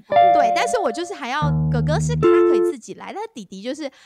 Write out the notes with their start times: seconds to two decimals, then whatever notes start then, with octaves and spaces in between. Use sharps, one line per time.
0.12 D5 F5
1.42 D#2
2.23 F4 A4